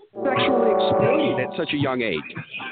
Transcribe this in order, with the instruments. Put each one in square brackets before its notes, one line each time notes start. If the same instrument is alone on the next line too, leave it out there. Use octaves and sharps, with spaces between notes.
[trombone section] A2 G3 F#4